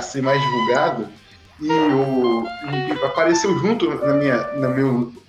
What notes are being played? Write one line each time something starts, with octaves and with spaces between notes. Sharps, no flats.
B5
A#4
G4
C6
F5
F#4
B4
C6
A5
B5
D5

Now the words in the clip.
ser mais divulgado, e, o, e, e apareceu junto na minha, na meu,